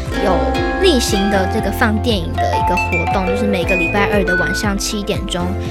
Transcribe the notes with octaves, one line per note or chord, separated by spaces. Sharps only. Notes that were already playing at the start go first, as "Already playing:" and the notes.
C4 C#4 A#4
F4 G#5 A#5
G4 G5 G#5
F5
A5
E7
D7
F#5
B4
D#7
A4
F#6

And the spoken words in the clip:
有例行的这个放电影的一个活动，就是每个礼拜二的晚上七点钟，